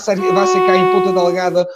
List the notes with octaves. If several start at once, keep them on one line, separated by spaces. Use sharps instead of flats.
F#4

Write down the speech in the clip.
ser, vai ser cá em Ponta Delgada,